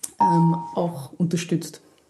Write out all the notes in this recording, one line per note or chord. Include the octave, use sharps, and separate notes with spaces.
G#5 A#5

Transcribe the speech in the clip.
auch unterstützt.